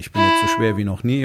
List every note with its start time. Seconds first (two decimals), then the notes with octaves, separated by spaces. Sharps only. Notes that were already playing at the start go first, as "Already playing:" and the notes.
0.16 E4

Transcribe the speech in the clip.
Ich bin jetzt so schwer wie noch nie.